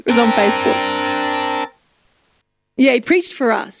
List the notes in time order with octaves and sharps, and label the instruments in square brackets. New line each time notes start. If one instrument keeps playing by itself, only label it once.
[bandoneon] C4 A#4 A5 [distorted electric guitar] D4 G5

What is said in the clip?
It was on Facebook. Yeah, he preached for us.